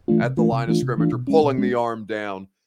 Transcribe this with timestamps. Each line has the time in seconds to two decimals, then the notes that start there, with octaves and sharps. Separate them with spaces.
0.08 E3 A3 D4 F4
0.22 C3
0.37 E3 A3 D4 F4
0.52 C3
0.67 E3 A3 D4 F4
0.82 C3
0.98 E3 A3 D4 F4
1.13 B2
1.27 G#3 C#4
1.43 B2
1.58 G#3 C#4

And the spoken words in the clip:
at the line of scrimmage or pulling the arm down